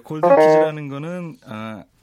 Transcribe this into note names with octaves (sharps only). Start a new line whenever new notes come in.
F3
C#4
D#3